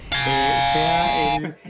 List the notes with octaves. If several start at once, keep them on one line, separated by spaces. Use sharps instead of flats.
F5 G#5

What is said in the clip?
eh, sea el